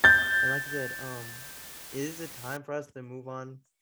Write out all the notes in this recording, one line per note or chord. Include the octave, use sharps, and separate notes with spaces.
G6 A6